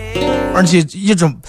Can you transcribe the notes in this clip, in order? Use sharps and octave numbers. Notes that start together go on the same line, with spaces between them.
F#3
D4
C4
F#3